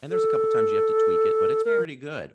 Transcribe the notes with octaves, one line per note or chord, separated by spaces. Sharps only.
A4
A#4